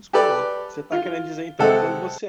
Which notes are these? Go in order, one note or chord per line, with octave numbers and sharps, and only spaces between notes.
G4 A4 B4 D5
F4
C3 G#3 A4 F#5